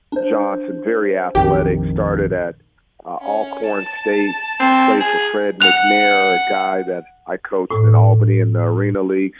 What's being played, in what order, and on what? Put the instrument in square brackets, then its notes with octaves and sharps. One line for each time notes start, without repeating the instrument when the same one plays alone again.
[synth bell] D4 C5
[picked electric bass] A#1 F2 D#3 [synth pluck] G4
[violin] C#4
A5
[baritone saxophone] C4
G#4
[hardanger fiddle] F#5 [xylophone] F#6 F7
[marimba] A2